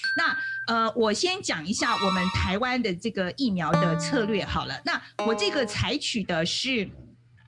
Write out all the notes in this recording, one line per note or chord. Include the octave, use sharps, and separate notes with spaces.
G6
A#5 C#6 D6 E6
E3 D4
G#3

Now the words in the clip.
那呃，我先讲一下我们台湾的这个疫苗的策略好了。那我这个采取的是。